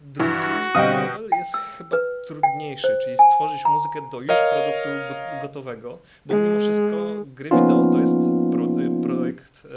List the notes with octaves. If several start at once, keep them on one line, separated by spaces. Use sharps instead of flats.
G2 E3 F#4
B2 D3 G3 C4 D#5 F5 G5 D#6
G5
E6
B4
G5
C5
G#5
A#5
A#4 C#5 D#5 F5
G#3
F3 A#3 B3 C#4 D#4 F4